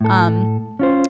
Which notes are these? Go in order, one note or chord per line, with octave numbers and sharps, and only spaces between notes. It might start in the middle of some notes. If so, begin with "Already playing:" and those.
A2 A4
C#4 F4 C5